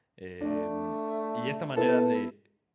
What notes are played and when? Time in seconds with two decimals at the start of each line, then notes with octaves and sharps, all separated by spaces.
0.41 A3 D4 D5
1.76 B3 E4 A4
2.13 E4